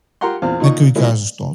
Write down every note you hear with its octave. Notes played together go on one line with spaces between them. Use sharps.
F4 G4 A#4 F#5 A#5 C6
E2 A#2 C4 F5
A#2 D#4 C#6
F3 F#3 G#3 A#3 E4 F#4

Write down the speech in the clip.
Нека ви кажа защо.